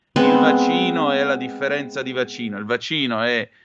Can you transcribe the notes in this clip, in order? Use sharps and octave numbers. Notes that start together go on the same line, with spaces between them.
G#3 B3 C4